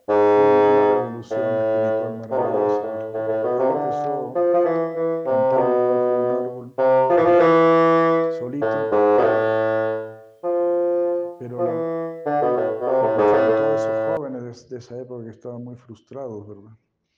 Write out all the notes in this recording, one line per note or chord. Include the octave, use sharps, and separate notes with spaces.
G#2
A2
C3
B2
A2
G#2
A2
A2
A2
B2
C3
E3
D3
F3
F3
E3
E3
C3
C3
B2
C3
F3
E3
F3
E3
A2
G#2
B2
A2
F3
F3
E3
D3
B2
A2
B2
C3
A2
G#2
A2
A2